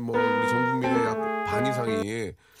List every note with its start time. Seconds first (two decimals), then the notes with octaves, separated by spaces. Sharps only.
0.14 B3 A#4
0.83 C4 A4
0.94 A#3
1.06 A3
1.18 G#4
1.52 G#3
1.87 A3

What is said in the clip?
뭐 우리 전 국민의 약반 이상이